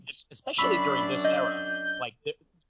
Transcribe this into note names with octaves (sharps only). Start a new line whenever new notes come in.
F#2 D4 B5 C#6 E6
D#5 G6